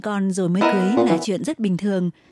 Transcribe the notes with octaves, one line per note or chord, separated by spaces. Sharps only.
B3 E4 A#4 D#5
A#2
E3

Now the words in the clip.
con rồi mới cưới là chuyện rất bình thường–